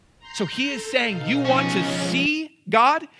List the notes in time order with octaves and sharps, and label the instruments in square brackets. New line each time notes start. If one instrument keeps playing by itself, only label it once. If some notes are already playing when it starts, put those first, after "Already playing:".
[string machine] A#5 C6 G6
A4
B2 D#4 F5
[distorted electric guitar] C#2 C#4 [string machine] F3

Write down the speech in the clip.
So he is saying, You want to see God?